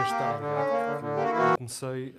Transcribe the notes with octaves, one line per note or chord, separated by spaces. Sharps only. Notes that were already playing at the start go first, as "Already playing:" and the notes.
Already playing: G4
A#3
D3
D3
C#4
A#3
D3
D3
A#3 G4
F#4
E3 E4
F#4